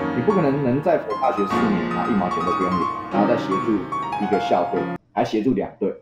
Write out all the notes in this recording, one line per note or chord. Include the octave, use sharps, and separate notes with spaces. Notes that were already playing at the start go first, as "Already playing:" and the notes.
Already playing: F2 D#3 F#3 A#3 C#4 C#6
C#6
C6
D#6
D#6
C2 A#2 F3 G#3 C#6
D#6
D#6
C#6
D#6
C#6
D#6
C#6
C6
C#6
C3 D#3 F#3 C#4
C#6
C#6
A#5
G#5
F#5
F5
C#3 F3